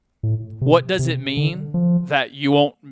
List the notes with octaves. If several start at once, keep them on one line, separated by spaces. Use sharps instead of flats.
A2
C3
C3
D3
F3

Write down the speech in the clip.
What does it mean that you won't